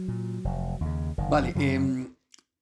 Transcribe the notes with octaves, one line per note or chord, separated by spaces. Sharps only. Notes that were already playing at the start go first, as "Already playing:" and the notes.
Already playing: F#3
A#2
F1
D#2 C#3
F#1 D#3
F3
F#2 C#3 F3
F#3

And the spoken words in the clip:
Vale, eh,